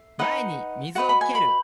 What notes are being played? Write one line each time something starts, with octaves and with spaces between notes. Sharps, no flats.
D#4 B4 D#5 F#5
F#4 B4 D#5 F#5
B5
G#5
B5